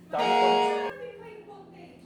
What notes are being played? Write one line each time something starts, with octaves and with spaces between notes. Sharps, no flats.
G#3 A#3 G#4 F#5 A#5